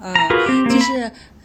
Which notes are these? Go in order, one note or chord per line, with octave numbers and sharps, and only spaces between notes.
A#5
F4 F#4 G#4 A#4 B4
C4 G4
A#3 C4
B5